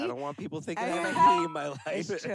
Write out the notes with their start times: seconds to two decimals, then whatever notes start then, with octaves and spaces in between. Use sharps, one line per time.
0.93 D6
1.04 F#6
1.15 B5
1.27 F5
1.38 E6